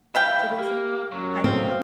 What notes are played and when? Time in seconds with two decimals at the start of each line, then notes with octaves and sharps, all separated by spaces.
0.15 G3 E4 E5 F5 G5
0.59 A#3 G4
1.12 F#2 F#3
1.44 C4 D#5 F5